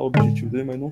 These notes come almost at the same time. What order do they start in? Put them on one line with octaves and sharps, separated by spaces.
D3 G#3 A2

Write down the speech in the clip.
o objetivo dele, mas não